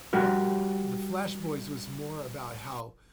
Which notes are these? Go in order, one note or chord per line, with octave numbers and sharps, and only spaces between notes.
G3 F#4 G4 A#4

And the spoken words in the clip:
But the Flash Boys was more about how